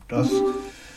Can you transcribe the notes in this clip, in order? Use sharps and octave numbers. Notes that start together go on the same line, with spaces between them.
D4
C4
G4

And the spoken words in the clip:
Das,